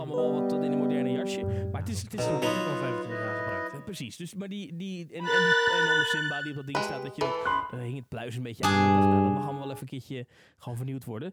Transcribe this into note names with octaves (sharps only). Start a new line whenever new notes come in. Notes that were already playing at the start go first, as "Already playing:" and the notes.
G3 B3 B4 D#5
F#2 A2
B2 D3 F#3 D#4
F#3 B3 D#4 F4 B4
E4 B4 D#5
A#4 B5 F#6 A6
G#3 G4 B4
E3 A4 B4
F#2 B5 C6 F#6
G2 D4 G#4